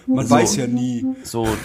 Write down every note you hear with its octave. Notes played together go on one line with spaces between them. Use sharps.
C4
B3
G#3
B3
C4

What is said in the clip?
Man So. weiß ja nie. So,